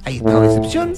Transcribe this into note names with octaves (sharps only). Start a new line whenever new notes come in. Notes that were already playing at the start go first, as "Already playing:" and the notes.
A2